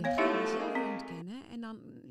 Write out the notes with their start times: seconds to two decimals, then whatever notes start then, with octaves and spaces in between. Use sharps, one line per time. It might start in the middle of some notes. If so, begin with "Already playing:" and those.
0.04 B3 C#5 F5
0.18 F3 F#3 A3 D#4 E4 G4
0.58 G#3 A#3
0.75 C4